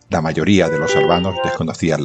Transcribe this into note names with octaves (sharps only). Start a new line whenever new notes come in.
B4
G4
A#5
F4 C5 G5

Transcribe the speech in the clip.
la mayoría de los albanos desconocían